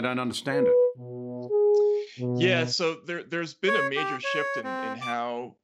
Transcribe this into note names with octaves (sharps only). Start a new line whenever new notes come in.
B4
B2
G#4
B2
C#5
G4
C#5
C4
D6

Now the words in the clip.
don't understand it. Yeah, so there there's been a major shift in in how